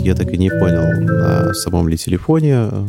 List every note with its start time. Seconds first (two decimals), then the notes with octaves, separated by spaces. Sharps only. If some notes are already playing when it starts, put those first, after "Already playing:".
Already playing: E2 B2 F#3
0.49 A2 E3 B4 D5
1.08 A4 C5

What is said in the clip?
Я так и не понял, на самом ли телефоне